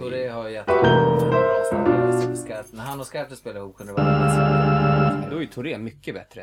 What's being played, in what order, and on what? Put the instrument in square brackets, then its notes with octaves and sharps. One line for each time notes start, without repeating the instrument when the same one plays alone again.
[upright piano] F#4 G4 B4 E5 F#5 C#6
F1 E3 A#3 A#5 G6 G7
A#4 C5 E5
C#2
B2 D4 F4
[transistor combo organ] D2 D3 G3 G#3 F5 E6